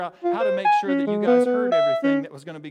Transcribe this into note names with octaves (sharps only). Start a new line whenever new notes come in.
F4
C5
G#5
C#4
G#3
B3
B3
E5
C#4